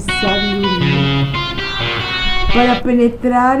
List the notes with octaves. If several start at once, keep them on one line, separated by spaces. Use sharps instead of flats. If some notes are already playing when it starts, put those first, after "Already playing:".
F#4
F#4
B4
C#3
F4
G4
A#2
F#4
G3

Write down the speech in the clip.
sabiduría para penetrar